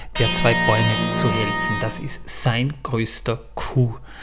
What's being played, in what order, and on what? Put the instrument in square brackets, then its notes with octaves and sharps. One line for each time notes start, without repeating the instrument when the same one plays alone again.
[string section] A#2 F3 G3 [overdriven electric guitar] D#4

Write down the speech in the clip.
der zwei Bäume zu helfen. Das ist sein größter Coup,